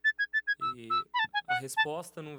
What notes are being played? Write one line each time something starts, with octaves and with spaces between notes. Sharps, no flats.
A6
G#6
A6
G#6
E6
E6
B5
A5
G#5
F#5
A5